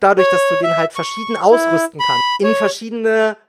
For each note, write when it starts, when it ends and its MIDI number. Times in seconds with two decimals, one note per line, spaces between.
0.18 0.60 73
0.63 0.86 76
0.96 1.40 85
1.51 1.85 64
2.00 2.36 83
2.44 2.69 73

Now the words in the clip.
dadurch, dass du den halt verschieden ausrüsten kannst, in verschiedene